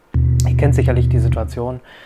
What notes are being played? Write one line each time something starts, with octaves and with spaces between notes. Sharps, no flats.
D#2 B2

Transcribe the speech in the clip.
Ihr kennt sicherlich die Situation,